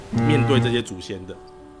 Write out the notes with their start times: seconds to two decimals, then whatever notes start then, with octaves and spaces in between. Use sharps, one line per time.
0.13 A#2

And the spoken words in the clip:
面对这些祖先的，